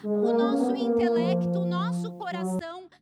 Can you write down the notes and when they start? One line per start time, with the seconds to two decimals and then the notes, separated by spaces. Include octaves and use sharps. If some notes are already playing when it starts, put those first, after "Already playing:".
0.03 G#3
0.22 A#3
0.41 C#4
0.55 A#3
0.60 B3
0.79 A#3
0.98 A#3
1.17 F3
2.31 F#3